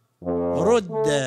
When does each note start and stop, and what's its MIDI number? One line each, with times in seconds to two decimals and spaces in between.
0.24 0.70 41
0.91 1.14 57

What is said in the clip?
رد